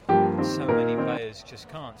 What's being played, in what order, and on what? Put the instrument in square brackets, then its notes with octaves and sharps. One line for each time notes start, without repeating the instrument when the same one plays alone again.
[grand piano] G2 F3 A#3 [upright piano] G4
[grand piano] D#3 C4 G4
[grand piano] A#2 A#3 D#4 [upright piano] A#4
[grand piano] D#3 C4 D#4